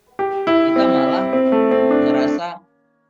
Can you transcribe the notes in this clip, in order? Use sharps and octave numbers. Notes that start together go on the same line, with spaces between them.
G4
E4
C4
C4
A3
C4
D4